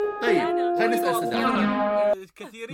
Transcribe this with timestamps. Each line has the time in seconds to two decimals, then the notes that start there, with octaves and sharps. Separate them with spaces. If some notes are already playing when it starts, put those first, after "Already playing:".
Already playing: G#4
0.27 F4
1.23 A#3
1.34 A#3
1.45 C4
1.55 G#3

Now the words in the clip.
طيب أنا. خلينا نسأل سداد. آه، كثيرين.